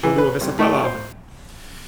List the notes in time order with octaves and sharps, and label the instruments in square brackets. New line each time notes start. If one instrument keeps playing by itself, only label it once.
[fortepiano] E3
B4
C2
A3
C5